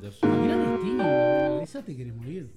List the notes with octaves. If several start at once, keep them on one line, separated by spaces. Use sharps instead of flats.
G#2 A#3 F#4
D5 G5 A5